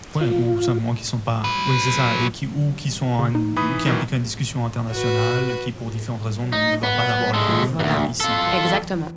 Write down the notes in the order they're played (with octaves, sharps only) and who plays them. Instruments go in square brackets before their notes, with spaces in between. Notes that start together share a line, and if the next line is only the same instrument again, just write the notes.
[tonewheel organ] F4
[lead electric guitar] F#3 B4
[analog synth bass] C#3
D#4
[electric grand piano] E3 B5 D#6
D#3 E3 F#3
[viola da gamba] F#4 B4
[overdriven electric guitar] D#4
B3
G#3 A4
D2 G2
F4 A4